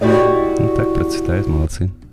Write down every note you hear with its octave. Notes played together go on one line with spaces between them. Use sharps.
E4 F#4 G4 D5 D#5